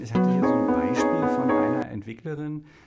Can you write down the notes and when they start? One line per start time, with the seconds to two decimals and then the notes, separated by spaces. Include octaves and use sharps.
0.15 F#3 B3
0.42 C4 D#4 G#4 C#5
0.68 B3
0.96 D#4 G#4 C#5
1.22 B3
1.48 D#4 G#4 C#5